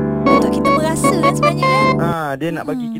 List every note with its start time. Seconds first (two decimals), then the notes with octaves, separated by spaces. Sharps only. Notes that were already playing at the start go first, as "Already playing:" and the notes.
Already playing: D2 D3 G3 B3 E4
0.25 D2 D3 G3 B3 E4 C#5
0.65 C#5
1.03 D2 D3 G3 B3 E4 C#5
1.23 C#5
1.43 D5
1.63 C5
1.81 D2 D3 G3 B3 E4